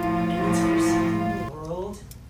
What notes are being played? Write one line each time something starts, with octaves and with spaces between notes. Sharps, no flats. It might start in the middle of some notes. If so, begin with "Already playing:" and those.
Already playing: A2 F3 F4
A2 F3